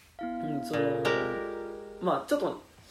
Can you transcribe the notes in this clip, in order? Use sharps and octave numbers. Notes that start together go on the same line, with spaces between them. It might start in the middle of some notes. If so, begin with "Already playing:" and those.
B3 E4 F5
A#2 F4 A4 D5
G#3 G4 A#4